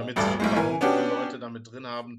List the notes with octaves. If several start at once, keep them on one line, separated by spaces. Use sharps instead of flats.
A1 D2 G2 A4 D5
B1 A2 G#3
E3 A#4 G#5
B3 C#4 D4 F#4 G4